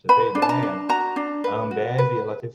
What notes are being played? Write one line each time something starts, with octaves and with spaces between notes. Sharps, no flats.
B4 B5
D4
A5
A#5
D4
F#4 A#5
D4
B4
F#4
B4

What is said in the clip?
você ter ideia, a Ambev, ela teve